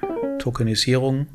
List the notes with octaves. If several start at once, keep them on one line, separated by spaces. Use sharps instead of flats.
G4
E4
A#4
C#4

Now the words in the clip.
Tokenisierung,